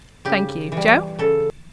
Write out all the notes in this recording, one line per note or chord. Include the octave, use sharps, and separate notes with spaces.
C#3 G4
E3
G3
C#3 A4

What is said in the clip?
Thank you. Jo?